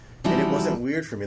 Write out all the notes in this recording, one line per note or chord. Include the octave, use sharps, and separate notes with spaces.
E3 F3 G3 D#4 E4 F#4